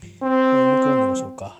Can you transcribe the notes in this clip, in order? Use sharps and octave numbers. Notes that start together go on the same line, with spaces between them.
C4